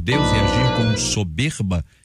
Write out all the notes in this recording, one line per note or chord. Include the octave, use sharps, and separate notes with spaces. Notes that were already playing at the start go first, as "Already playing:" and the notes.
B1 C3 F3 A#3 D4 D#4 B4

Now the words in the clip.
Deus e agir com soberba